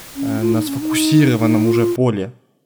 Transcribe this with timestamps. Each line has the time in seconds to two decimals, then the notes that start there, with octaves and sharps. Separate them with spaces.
0.15 C#4
0.40 F4
0.54 D#4
0.67 C#4
0.81 D#4
1.39 D#4
1.64 F4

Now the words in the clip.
э, на сфокусированном уже поле